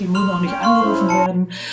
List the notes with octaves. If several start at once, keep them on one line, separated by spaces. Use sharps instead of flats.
C6 F6 F7
C#4 G5
F5 C6 C#6 F6
C#4 E4 C5
A5 C#7